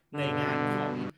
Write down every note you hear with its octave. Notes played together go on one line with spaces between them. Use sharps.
G2 B2 D3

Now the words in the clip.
ในงานของ